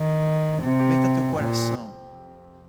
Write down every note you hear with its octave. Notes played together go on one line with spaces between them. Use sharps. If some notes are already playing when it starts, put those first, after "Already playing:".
Already playing: D#3
C3
A#2